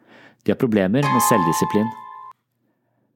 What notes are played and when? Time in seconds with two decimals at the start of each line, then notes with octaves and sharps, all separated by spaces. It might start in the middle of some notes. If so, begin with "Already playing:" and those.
1.03 G#4 C#5 D#5 A5 B5 C6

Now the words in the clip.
De har problemer med selvdisiplin.